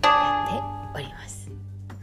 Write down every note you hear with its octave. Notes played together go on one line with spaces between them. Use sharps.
D4 G#4